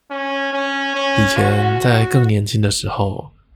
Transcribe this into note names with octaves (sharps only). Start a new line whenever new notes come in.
C#4
C#4
C#4
F#4